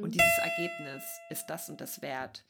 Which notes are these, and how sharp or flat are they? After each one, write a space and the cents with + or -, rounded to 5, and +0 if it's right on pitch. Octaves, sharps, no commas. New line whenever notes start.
E5 +40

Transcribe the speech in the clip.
und dieses Ergebnis ist das und das wert.